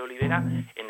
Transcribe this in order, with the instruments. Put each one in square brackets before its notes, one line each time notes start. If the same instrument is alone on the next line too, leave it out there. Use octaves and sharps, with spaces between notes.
[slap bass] A#2 E3 B3 C4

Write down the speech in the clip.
Olivera, en,